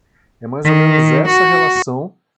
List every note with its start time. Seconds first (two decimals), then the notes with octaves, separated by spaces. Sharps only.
0.63 D#3
1.28 F#4